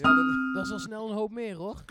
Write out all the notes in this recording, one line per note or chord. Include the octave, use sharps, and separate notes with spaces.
C4 D#6 F6